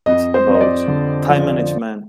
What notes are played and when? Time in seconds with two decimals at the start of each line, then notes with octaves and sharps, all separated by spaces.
0.06 F2 D#5
0.34 C5
0.48 F2
0.54 D#5
0.61 D5
0.88 D3
1.29 F3